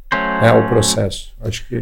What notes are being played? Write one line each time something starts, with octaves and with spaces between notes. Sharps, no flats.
F#3 A3 C#4 C5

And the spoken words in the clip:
né, ao processo. Acho que...